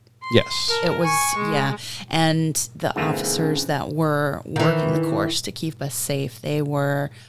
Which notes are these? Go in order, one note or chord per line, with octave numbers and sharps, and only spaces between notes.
C6
A#4 A5
G#5 C#6
G#3
G#2 D3 E3 A3 A#3 C4 G#4
C#4
D#3 E3